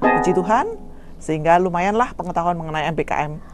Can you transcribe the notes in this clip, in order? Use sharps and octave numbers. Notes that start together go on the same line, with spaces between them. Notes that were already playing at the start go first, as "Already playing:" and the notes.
B3 C4 G#4 D#5 A5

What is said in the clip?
Puji Tuhan, sehingga lumayanlah pengetahuan mengenai MBKM.